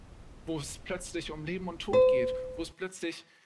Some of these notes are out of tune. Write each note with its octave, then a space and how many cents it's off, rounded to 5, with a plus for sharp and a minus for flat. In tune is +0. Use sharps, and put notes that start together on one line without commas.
C5 -40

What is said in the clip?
wo es plötzlich um Leben und Tod geht, wo es plötzlich